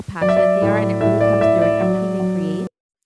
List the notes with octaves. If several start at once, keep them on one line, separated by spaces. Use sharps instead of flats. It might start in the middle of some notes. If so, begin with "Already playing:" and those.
F#3 D5
E5
D5
A2
A2 E5
D5
A2 E5
D5
F#3
F#3